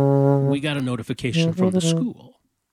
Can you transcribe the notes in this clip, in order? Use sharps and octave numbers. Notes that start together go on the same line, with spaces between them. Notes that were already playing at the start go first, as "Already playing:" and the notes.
Already playing: C#3
E3
F#3
F#3
E3